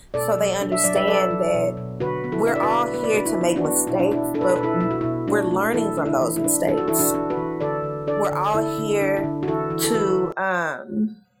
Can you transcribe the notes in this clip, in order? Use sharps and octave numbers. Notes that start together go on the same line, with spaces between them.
B2 A4 D5
F#3
D4
E5
F#3 D5
B4 E5
F#3 A4 D5
F#3
B2
B2
D3 F#4 B4
B3
E4 A4
D4 E5
D5
F#4 B4
B3
B3 B4
D5
F#4 B4
D4
E4
B3
D4 F#4
B3
B2 E4
D4
D4 E4
D4 A4
B4
A4
B2 B4
E4 A4
B2 E4
F#4
B2 E4
A3 D4 F#4
A3
E3 E4 A4
D4
E4
E3
E4
D4
D4 A4
F#4
E3 E4 A4
D4 F#4
D4
F#4 B4
E3
D3 A4 D5
D3
D4 A4 D5
D3
D3 E4 A4
D3
D4
E4
D3
F#4
E3 E4 A4
E3
A4
E3 F#4 B4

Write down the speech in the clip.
so they understand that we're all here to make mistakes, but we're learning from those mistakes. we're all here to um,